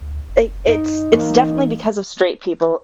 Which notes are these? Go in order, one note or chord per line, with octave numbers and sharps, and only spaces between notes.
D2
F#1
F#2 D#4
E3 A#3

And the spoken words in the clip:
it, it's it's definitely because of straight people.